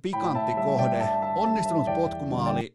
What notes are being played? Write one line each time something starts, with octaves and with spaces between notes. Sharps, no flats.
A2 G5 B5
E5 A5
G3 E5
D5 G5
G2 E5 A5
E5 A5
G3 E5 A5
E5
E2 D5 G5
D3 G3
D5 G5